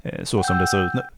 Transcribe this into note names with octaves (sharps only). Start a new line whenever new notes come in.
F#5 G5 E6 G6